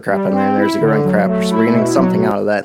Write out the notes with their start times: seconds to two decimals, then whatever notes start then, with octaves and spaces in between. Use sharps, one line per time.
0.10 G3
0.33 C4
0.57 E4
0.81 D3
1.04 F#3
1.28 A3
1.50 E4
1.74 B2
1.98 F#3